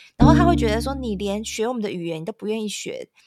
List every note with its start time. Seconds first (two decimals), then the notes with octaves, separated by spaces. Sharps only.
0.21 C#2 A#3 D4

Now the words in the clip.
然后他会觉得说，你连学我们的语言你都不愿意学，